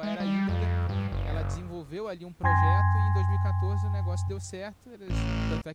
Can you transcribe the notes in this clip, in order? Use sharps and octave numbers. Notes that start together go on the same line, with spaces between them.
G#3
G3
F2
G2
F#1
F#2 G5 G#5 C6 G#6 A#6
A1